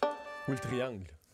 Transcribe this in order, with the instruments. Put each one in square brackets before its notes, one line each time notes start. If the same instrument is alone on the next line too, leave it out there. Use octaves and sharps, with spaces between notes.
[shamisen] D4 [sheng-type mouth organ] A5
[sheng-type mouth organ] D5
G4
F#4